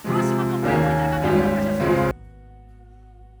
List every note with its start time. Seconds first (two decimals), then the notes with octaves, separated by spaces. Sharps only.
0.04 C3 F3 G#3
0.62 D#2 D#3 A#3 C#4 G#4
1.22 G#1 G#2 G3 C#4 G4
1.80 C#2 C#3 G#3 C4 F4